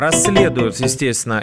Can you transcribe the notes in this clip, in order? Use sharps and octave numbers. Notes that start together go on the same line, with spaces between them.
E2 E4
F4
E3 G3 C4 E4
E2
C3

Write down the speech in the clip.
расследуют, естественно,